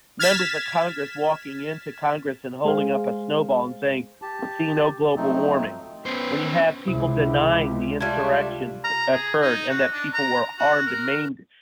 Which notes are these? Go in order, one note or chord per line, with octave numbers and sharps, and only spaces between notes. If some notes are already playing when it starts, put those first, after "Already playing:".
F6 G#6 A6 B6 E7
G#3 G#4 C5 F5
G4 A5
F3 F#3 A3 C4 D#4
B3 C#4 C5
C#2 C3 E4
G3 A3 D4 F4 G#6
A#5
G#4
D#4
F#4
D4
A#5
F#4
A#4